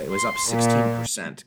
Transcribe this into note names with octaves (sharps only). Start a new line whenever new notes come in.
C6
A#2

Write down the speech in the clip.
it was up 16%